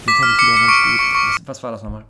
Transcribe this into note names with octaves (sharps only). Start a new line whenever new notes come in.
D6 B6
F6
D6 C#7
D6 C#7
C#6 D7
C#6
C#6
C#6